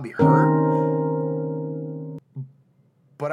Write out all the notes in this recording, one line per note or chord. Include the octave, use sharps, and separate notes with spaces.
D#3 C4 C#4 A#4